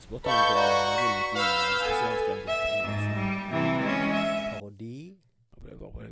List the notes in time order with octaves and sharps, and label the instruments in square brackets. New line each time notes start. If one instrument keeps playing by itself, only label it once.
[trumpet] A4 [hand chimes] B4 D#5 F5 [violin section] B5 C#6 G6
[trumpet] F#4 [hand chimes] D5 A#5 [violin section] C#6
[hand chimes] B6
[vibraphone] B4 B5 [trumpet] F5 [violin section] E6 G6
[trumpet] B3 [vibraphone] A4 B4 [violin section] G#5
[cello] E5
G#2
G3
C3 E3
G#3 C#4
E5